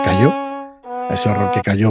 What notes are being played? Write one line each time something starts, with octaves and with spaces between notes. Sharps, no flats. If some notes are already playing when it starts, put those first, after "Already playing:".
Already playing: C#4
B3